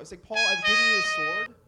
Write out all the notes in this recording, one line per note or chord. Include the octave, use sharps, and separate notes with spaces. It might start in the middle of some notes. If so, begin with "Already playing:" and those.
G#5
D#5
D#5